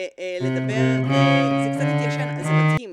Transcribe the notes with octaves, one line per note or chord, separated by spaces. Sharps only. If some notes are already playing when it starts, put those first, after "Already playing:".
C3
C3
C#3
D3
D#3